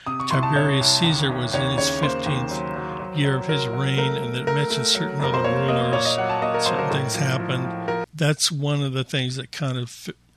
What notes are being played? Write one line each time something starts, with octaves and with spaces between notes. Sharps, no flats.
C3 D#6
C#6
C2 C6
A5
C2 C#5
C2
D#2
D#2
D#2 C#5
C#3 C#5
A#3 C5
D#2
F#3
F#3
F#3
F#3
F#3 A#4
F#3
A3 A#4
A3
A3 A#4
A3
F#3
F2 A#4
C5
A#3 C#5
A#3 D#5
A#2 C#5
D#5
F#3 F#5
A5
A#3 D#5
A#4
F#3 C5
A#4
A2
F3
F3
F3
F3 A#4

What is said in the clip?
Tiberius Caesar was in his fifteenth year of his reign, and that it mentions certain other rulers, certain things happened. That's one of the things that kind of